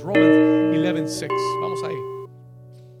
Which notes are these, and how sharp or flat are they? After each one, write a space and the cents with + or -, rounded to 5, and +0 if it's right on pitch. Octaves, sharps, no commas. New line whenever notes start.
D#4 +0 A#4 +0 D5 -45
G4 +0 C6 -5